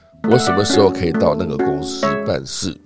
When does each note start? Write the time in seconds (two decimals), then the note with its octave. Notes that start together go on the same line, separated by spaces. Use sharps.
0.24 A3
0.31 F#5
0.40 E5
0.46 D5 F#5
0.70 C#4 F#4
1.14 A3
1.59 C#4 F#4
2.03 G#3 C#5 E5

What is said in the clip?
我什么时候可以到那个公司办事？